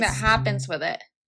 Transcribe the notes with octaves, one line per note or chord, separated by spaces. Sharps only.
C3
C#3
C3